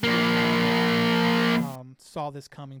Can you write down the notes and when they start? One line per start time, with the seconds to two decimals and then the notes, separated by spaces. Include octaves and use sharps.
0.04 F3 A#3